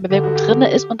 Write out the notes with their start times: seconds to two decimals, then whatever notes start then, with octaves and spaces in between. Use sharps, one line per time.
0.10 D3 G4
0.24 F#4
0.36 G4